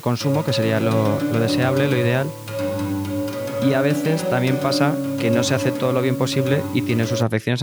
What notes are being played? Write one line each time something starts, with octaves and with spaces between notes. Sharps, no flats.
A2
A2
C#3
E3
F#3
E3
D3
D3
F#3
G2
A2
B2
A2
A2
G2
G2
A2
A2
B2
C#3
D3
E3
G3
F#3
D3
C#3
A2
A2
G2
A2
B2
C#3
A2
G2
B2
A2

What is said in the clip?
consumo, que sería lo deseable, lo ideal. Y a veces también pasa que no se hace todo lo bien posible y tiene sus afecciones